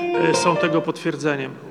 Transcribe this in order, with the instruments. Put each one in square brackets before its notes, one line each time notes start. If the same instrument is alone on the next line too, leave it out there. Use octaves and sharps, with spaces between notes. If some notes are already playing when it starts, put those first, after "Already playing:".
Already playing: [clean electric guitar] F4
[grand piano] A#4
[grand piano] A#4 [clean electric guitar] C5
[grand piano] D5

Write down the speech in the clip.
e, są tego potwierdzeniem.